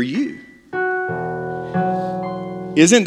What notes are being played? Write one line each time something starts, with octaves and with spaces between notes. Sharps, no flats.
B6
F#4
E1
F#3
C6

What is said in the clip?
you? Isn't